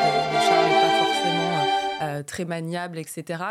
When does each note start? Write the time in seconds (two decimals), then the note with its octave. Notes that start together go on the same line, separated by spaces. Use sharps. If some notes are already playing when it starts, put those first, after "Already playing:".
Already playing: A3 C4 G4 F5
0.31 A3 E4 G4 F5
0.71 G5
1.10 D4 G4
1.51 G5